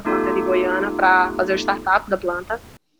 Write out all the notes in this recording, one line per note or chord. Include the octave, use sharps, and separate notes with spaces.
A3 B3 D#4 F4 G4 A4